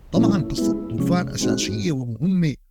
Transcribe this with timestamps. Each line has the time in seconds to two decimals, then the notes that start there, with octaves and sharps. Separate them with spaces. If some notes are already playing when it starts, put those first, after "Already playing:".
0.16 A#2 F3 A3 C#4 E4
0.58 G#3 B3 E4
0.98 C3 F3 G#3 C#4
1.41 G#3 C4 D#4 F#4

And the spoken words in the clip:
طبعا قصة الطوفان أساسية ومهمة